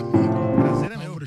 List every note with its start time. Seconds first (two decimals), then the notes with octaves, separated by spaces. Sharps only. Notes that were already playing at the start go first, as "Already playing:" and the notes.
Already playing: A#2 G4
0.13 A2 C3 F3
0.35 C4
0.53 C3
0.57 A#2 D3 G4